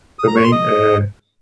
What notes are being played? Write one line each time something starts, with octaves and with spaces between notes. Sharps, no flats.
D#6
A#5
C#5
C6
D#5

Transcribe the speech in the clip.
também é,